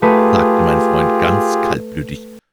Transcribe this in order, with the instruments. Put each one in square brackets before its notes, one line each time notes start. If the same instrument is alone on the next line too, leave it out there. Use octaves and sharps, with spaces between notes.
[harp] A3 B4 D#6 [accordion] F4 G4 G#4